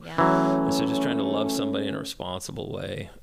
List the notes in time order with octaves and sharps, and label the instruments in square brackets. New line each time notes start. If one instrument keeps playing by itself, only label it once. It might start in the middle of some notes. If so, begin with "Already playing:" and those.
[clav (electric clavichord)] E3 F#3 [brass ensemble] A3 C#4